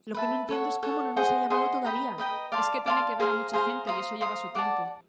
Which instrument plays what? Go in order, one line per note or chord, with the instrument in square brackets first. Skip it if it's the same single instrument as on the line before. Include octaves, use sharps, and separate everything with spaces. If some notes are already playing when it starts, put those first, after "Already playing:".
[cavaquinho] B4 E5 A5
A4 C#5 F#5
A4 C#5 F#5
G#4 C5 D#5 F#5
G#4 C5 D#5 F#5
B4 D#5 G5 A#5
B4 D#5 G5 A#5
D5 F5 A5 C6
D5 F5 A5 C6
G#4 C5 F5 A#5
G#4 C5 F5 A#5
C5 F5 A#5 D#6
C5 F5 A#5 D#6
D5 F#5 A5